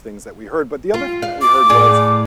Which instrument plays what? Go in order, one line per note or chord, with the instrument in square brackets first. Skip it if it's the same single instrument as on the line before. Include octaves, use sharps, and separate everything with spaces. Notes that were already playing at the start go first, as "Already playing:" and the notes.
[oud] F4
F5
[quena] D6
[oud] A2 G#4 D5